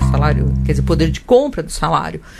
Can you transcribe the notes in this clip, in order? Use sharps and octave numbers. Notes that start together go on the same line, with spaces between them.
C2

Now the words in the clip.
Salário, quer dizer, o poder de compra do salário